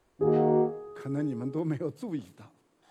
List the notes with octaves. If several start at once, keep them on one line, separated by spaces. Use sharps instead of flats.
D#3 A#3 F#4 G#4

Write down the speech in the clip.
可能你们都没有注意到。